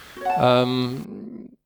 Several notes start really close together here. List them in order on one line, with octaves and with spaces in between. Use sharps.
F#4 C#5 F#5 A5